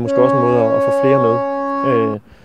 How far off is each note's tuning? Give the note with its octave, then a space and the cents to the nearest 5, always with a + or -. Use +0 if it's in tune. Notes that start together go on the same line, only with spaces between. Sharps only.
C#4 +0 C#5 +0